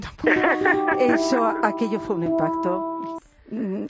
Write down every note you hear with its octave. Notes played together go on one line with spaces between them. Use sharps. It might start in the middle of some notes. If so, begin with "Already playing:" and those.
D#4
F#4
G4
G4
G4
E4
E4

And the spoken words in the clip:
tampoco. Eso, aquello fue un impacto mm,